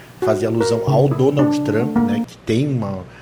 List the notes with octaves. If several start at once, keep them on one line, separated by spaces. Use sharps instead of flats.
F#4
A#4
C#3
E4
D4
A3
A#3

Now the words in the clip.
fazer alusão ao Donald Trump, né, que tem uma,